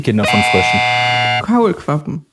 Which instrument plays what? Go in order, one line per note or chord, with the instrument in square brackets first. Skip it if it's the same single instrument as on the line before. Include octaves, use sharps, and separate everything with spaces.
[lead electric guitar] D#5 F#5